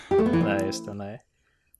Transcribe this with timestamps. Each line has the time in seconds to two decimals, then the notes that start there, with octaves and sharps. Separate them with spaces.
0.11 G4
0.18 A3
0.26 B3
0.33 E3
0.41 C4